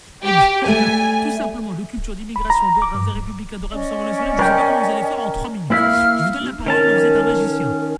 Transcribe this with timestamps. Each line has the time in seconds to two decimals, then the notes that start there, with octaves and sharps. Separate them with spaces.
0.24 G4
0.66 G3 A3 G#5
2.36 B5
2.50 A#5
2.82 D6
2.95 G2
3.71 C#4 D5 D#5
4.39 A#4 G5
5.70 A#3 E4 E5 F5 F6
6.66 D#3 C#4 A#4 A5